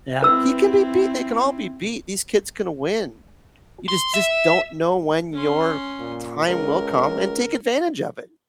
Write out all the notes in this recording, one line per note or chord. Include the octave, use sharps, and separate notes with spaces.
C4 E4 B4 E6
C6
E5
C#4 C6
A#2
C#2 A#4